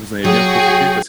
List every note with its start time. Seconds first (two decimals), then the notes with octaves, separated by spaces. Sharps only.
0.25 F#3 F#4 G#4 G5